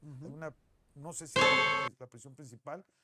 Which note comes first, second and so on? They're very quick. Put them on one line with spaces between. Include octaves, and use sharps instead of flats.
C5 C#5 A4